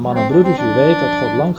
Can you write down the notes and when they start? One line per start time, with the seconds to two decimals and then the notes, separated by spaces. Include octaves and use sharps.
0.16 C4
0.30 D4
0.44 C4
0.58 D4